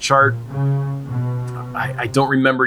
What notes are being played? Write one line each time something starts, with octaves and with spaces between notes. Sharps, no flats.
A#2
C#3
B2
C3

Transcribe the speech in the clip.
chart, I, I don't remember